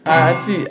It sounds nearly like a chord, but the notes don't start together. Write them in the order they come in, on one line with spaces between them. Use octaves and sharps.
D#3 F#3 E3 C3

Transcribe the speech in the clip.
Uh, I'd see.